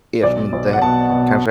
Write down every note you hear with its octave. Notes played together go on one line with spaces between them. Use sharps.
B1 D5
B1
F#5
B2 A5
B2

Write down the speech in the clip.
er som inte kanske